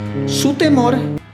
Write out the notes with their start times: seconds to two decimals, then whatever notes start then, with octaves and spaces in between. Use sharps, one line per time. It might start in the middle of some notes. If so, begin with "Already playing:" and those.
Already playing: G#2
0.14 C#3
0.60 G#2 D3